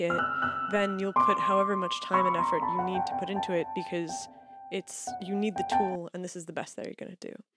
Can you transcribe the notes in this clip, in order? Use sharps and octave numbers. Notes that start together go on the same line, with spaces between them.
F6
E6 F#6
E6 F#6
C6 D6
B5 C#6
A#5 C6
A5 B5
F#5
G5
G5
G5 A5
G5
F#5
G5
G5 A5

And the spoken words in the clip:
it, then you'll put however much time and effort you need to put into it because it's you need the tool and this is the best that you're going to do.